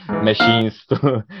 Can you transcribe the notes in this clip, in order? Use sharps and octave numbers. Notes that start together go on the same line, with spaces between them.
G#2 E3
A#2 F3 F5